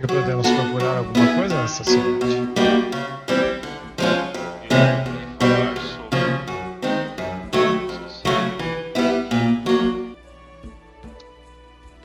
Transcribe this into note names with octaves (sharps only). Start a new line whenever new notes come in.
F#3
B3 D4 F#4 A4
F#3
B3 E4 G#4 B4
D#3
F#3 B3
B2
G3 A#3 D#4 F#4
C#3
E3 G3 C4
D3
F3 G#3 C#4 F4
F2
C3 E3 G#3 C#4
E2
B2 G3 C4
E2
C#3 F3 A#3 C#4
F#2
D#3 G#3 C4
F#2
D#3 F#3 A3
F2
C#3 F#3 A3
E3
G3 B3 E4
A#2
F#3 A#3